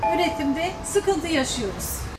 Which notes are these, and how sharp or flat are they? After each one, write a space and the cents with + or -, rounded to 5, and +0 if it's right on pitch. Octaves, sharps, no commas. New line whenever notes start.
E5 +0 A5 -35